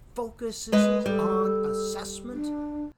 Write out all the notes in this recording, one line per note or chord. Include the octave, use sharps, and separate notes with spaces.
G#3 B4 D#5
G3 A4
D4